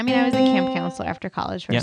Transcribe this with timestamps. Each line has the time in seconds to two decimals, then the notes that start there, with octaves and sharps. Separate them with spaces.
0.08 C4
0.33 C4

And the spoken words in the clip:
I mean, I was a camp counselor after college for yep.